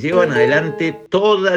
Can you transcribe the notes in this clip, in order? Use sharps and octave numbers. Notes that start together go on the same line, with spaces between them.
A#3
D#3
A4
G#3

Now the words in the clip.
llevan adelante toda